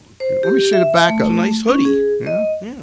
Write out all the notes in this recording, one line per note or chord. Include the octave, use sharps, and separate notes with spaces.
C5
G4
E5
A3
C#4
G#4
D#5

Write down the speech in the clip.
let me see the back It's of a it nice hoodie. yeah Yeah.